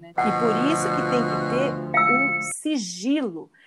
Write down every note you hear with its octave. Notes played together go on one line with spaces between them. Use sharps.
D2 B2 F3 F#5
F5 E6 C#7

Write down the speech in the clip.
né? E por isso que tem que ter o sigilo.